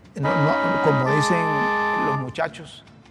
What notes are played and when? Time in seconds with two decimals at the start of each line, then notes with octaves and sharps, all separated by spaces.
0.24 C#4 D#4 D#5 B5
1.06 G#3 A5 D6